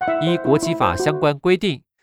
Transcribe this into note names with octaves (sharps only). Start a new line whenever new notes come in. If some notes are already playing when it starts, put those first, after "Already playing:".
F#5
E4 E5
C5
E4
E4
C5
F#4